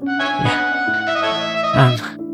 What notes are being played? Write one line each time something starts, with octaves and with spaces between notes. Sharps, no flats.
F#5
C#5 E5 G#5
B4 D#5 F#5
F#5
F#5
E5
D#5
A4 C#5 E5
E5
D#5
E5